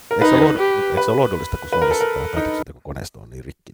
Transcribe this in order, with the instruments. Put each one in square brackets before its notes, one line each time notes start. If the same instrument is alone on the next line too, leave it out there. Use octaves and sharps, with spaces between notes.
[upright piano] A#4
[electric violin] D#4 [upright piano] B4
[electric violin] G4
[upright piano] B4
B4
A#4
A4
A#4
D#4